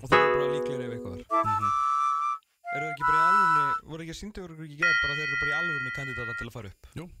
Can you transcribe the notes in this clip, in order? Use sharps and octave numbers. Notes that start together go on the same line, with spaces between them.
B3 F#4 G#4 E5
E4 A4 E5 D6
A5 E6
D6 E6
F5
B5 E6 F#6
F6 A#6 B6 D#7